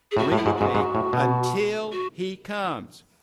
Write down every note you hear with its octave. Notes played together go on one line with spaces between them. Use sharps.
G#4
A2 F#4
A2
E4
G#2
G#2 F#4
G#2
A2
B2
F#4